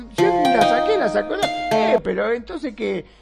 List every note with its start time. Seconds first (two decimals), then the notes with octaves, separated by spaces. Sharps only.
0.18 F3
0.45 G5
0.61 D#4
1.42 F5
1.71 A3